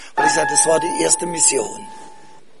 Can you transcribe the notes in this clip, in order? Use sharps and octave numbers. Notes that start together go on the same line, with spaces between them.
G#5 A5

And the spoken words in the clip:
weil ich sagte, das war die erste Mission.